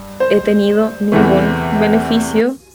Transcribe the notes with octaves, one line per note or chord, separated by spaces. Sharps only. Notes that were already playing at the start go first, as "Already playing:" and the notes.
Already playing: G2
C5
E2 C3 E3 A3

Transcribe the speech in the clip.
he tenido ningún beneficio,